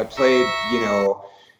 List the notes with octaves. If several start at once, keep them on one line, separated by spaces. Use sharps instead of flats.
E5 A#5 C#6 E6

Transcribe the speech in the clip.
I played, you know,